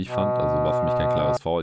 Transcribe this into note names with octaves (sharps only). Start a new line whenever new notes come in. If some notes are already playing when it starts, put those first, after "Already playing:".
B2